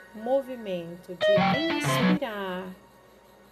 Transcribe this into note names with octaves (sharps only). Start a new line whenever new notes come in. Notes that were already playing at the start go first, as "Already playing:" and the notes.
D#5
F#3 G5
E5
D4
C#3 C5
F#3 B3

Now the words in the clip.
movimento de inspirar